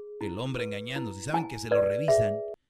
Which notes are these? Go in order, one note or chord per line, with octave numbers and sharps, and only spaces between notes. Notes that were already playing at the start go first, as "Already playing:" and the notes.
Already playing: G#4
E4
B4
E4
E4 G#5
B4 D5
G#4 E5